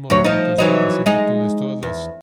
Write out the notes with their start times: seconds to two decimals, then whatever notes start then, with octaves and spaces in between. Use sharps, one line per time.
0.10 D2 F#3 C#5
0.24 F3 D#4
0.58 E3 F#3 D#4
1.06 G#3 D#4
1.83 E2